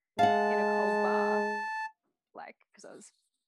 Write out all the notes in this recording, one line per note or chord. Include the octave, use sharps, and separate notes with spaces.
G#3 F5 F#5 A5